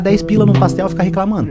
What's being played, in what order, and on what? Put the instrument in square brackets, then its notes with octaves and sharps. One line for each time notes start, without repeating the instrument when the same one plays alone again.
[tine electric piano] E3
C3
E3